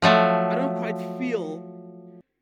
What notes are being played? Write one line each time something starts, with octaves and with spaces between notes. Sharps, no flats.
F3 F#3 A3